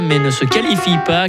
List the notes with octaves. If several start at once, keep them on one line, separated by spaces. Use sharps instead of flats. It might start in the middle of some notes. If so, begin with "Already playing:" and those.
Already playing: A4
G#4
F#4
F4
F#4
G4